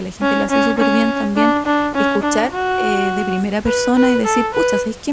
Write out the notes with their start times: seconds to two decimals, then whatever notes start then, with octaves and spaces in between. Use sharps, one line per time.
0.22 C#4
0.50 C#4
0.79 C#4
1.36 D4
1.66 D4
1.95 C#4
2.23 D4
2.52 F#4
3.67 B4
3.96 B4
4.25 A4
4.54 B4